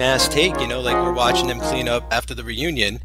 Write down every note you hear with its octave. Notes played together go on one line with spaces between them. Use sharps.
D#3 A#3 C#4 F4 C5
A#3 C#4 F4 G#4 C#5
F3 C#4 G#4 D#5 F#5
F3 G#3 C#4 F#4
D#3 G#3 D#4 A#4 F5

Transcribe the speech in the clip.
ass take, you know, like we're watching them clean up after the reunion.